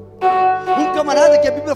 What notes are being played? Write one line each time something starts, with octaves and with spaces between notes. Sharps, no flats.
F#4
F#4
D4